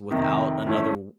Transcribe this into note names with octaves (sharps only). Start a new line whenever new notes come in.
F2 C3 D#3
G2 E3 A3 C#4 E4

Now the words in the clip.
without another